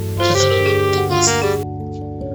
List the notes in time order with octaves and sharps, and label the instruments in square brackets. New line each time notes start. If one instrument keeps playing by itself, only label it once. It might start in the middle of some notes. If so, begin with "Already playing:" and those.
[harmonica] F4 [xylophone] C5
[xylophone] C#5
[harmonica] G4
[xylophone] C5
A#4
G#4
[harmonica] F4
A#3
[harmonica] G3 [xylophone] G#4